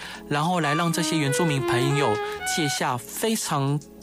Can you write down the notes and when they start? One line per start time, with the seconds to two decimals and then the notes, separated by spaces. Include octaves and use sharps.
0.64 D6
0.95 D#4
1.28 B4
1.60 F4
1.94 G#4
2.42 F#5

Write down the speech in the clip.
然后来让这些原住民朋友借下非常。